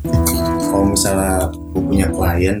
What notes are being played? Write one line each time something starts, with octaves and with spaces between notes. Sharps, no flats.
E3 B3 E4
E3 E4
E4
D4
E3 B3 C#4
E4